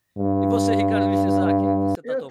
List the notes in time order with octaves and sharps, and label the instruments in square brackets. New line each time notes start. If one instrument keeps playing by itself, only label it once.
[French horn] G2